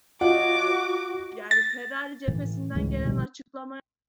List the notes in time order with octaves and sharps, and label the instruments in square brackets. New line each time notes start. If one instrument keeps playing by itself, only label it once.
[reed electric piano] F4 [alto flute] F#4 [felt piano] D#5 F#5 [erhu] D6
[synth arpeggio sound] A6
[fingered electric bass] A2 E3
C#2 A2 E3 G#3
A#1 B2 D#3 G3